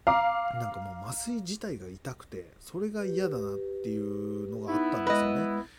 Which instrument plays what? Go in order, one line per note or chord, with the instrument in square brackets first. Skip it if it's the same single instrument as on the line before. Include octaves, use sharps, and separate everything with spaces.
[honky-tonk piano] F5 A#5 D6
[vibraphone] G4 B4
[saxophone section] B3 E4 [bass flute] D#4
[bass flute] G#3 [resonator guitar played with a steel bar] B4 D#5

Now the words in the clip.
なんかもう麻酔自体が痛くてそれが嫌だなっていうのがあったんですよね。